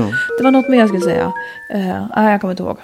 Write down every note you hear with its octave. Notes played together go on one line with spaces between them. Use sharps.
F#6
A#4
D7
C#5
D6
F4
B4
A#5
G#6
A6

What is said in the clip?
Mm. Det var något mer jag skulle säga. Uh, nej, jag kommer inte ihåg.